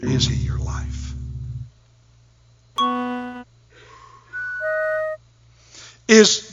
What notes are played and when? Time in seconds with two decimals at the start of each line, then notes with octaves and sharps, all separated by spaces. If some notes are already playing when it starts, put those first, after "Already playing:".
0.03 C#2 G#2 B2
2.78 B3 C#6
4.33 F#6
4.61 D#5